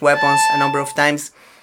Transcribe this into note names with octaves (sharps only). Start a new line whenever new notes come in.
A5